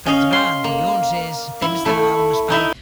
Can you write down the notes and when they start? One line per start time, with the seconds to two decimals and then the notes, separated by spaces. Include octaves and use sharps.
0.06 C#4 D#5 F5
0.33 C6
0.64 A#3
1.62 E4
1.85 A3 E4
2.50 D#4 E4 E5